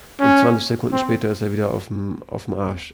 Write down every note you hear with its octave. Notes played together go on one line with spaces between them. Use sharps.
C#4
C4